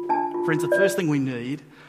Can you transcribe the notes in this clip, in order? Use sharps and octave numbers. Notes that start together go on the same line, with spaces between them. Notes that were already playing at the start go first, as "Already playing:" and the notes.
Already playing: F4
D4 A5
F4
F4
D5